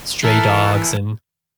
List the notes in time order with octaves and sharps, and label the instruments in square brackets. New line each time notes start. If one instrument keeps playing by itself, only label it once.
[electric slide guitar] E3 [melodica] A4 A#4 A5